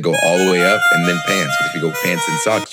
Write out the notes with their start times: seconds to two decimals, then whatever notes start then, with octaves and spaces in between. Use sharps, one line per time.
0.13 G#5
0.36 F#5
0.58 F5
0.81 F5
1.03 D#5
1.26 D#5
1.49 F5
1.94 B4
2.16 A#4
2.46 D#4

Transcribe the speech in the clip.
go all the way up, and then pants because if you go pants and socks,